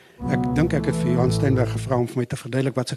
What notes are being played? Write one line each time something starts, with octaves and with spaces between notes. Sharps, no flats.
C#2 B2 F#3 B3
E3 A3
A1 A2